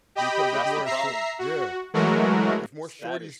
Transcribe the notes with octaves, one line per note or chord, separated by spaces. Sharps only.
G4 D#5 G5 B5
E5 A#5 C7
F#4
E3 F#3 G#3 A3 F#4 A#4